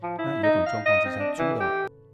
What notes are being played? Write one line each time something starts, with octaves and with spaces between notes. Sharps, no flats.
F3
E4
D#4
F5
D#5
C4
D4
E3
G4